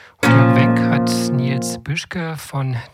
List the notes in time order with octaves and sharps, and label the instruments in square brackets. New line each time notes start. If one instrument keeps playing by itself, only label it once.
[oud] A#2 F3 C#4